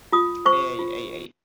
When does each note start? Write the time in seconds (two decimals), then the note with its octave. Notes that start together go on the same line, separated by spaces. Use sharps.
0.12 F4 D#6
0.46 C5 C#6
0.79 F4